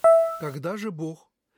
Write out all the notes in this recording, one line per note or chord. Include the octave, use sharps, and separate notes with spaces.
E5